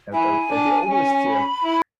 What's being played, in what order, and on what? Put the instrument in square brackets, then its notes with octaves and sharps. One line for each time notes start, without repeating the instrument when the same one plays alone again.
[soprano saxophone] E4 [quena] G#5
[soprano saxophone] D4
C#4
[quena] B5
[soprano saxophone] E4